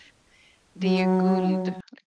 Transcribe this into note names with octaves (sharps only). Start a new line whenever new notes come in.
F#3